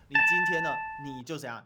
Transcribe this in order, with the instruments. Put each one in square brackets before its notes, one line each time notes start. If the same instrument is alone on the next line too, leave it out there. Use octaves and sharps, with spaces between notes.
[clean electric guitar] A5